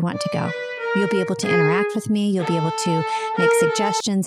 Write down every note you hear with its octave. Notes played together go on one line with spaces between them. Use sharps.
D5
B4
A#4
G#4
A4
A#4
A4